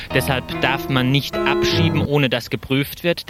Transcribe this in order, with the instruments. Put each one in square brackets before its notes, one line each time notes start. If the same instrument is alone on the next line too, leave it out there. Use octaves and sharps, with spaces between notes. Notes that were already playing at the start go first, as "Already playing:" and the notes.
[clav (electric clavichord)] E2 D#5 A#5
E3 F4
[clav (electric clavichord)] G#3 [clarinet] F4 [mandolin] E5
[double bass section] G2 D#3 E3 [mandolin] D4 G#5 [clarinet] E4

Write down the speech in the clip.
Deshalb darf man nicht abschieben, ohne dass geprüft wird.